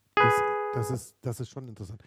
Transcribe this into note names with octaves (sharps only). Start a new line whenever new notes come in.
G#4 B4